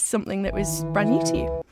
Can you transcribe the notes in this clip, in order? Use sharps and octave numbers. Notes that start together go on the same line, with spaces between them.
G1 E3
D#3
E3
C#2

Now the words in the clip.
something that was brand new to you?